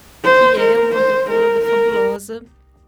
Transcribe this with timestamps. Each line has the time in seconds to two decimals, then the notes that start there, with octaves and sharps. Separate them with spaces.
0.24 C5
0.60 A#4
0.94 C5
1.29 A#4
1.65 A#4